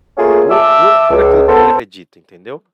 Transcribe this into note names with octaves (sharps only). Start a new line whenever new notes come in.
A3 A#3 C#4 F4 G#4
E5 A5 D6 E6
C#2
B3 A4 C5